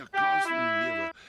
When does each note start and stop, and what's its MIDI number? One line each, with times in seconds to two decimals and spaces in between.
0.14 0.44 67
0.44 1.07 64